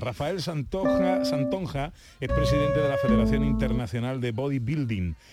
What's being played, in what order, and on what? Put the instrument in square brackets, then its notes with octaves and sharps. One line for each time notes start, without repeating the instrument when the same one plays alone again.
[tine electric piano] C4 D5
[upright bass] B1 [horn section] C#5
[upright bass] G#1 [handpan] A3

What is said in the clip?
Rafael Santonja, Santonja es presidente de la Federación Internacional de Bodybuilding.